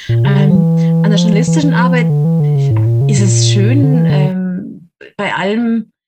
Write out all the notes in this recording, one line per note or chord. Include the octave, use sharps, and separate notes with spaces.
A#2
C#3
D3
F3
E3
F3
E3
E3
E3
F3
E3
D3
E3
D3
C#3
A2
A#2
C#3
A#2
D3
E3
D3